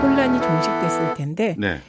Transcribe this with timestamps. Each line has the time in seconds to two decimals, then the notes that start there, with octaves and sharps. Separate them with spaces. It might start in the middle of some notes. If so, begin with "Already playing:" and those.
Already playing: E2 B2 A3 C#4
0.40 E3 B3 E4 A4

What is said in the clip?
혼란이 종식됐을 텐데 네.